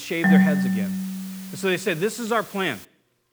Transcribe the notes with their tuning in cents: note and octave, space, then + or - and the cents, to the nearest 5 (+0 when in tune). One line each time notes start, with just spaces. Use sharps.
F#3 +40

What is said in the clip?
shave their heads again. And so they said, This is our plan.